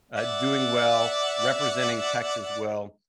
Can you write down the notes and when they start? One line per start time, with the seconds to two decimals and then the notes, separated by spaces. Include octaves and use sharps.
0.17 D5 E5 F#5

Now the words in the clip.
uh, doing well, representing Texas well